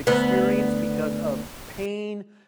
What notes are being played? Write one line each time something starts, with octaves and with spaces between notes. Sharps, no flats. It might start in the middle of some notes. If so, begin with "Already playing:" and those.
D2 B3